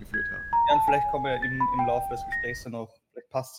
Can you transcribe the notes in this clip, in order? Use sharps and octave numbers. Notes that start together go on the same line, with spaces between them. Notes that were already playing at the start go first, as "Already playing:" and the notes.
G#6
A#5
A5
G#5
A6
B5
G5
A#6